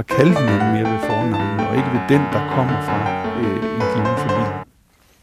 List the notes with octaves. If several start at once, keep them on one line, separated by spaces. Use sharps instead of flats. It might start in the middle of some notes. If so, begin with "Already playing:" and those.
E3 C5
A3
D5
G2
F#5
E3
A3 G5
D4
A5
E3
A5
G2
A3 G5
F#2
F#2
F#2
D3
F#2
D3
F#2
F#2 G5
A3
A3
A3
F#2 B4
F#2
C5
D3
C5
F#2